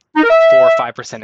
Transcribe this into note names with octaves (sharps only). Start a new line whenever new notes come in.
D#4
A#4
E5